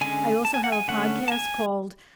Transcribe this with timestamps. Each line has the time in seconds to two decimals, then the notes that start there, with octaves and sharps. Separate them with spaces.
0.01 D3 G#3 C#4 G#5
0.45 A5
0.54 G#5
0.64 F#5
0.72 G#5
0.88 D3 A3 C#4 F#5
1.28 A5
1.32 G#5